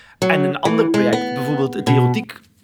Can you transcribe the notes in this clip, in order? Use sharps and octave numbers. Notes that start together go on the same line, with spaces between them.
F#3
E3
G#3
B3
B2